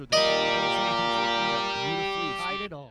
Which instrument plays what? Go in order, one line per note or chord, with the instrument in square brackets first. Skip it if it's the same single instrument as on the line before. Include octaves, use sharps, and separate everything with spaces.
[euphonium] A#2 [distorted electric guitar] G4 D5 [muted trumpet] A#4 [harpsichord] D#5 D#6